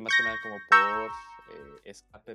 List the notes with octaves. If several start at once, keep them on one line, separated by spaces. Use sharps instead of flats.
C#6 G6 A#6
A#5 C#6 E6 G6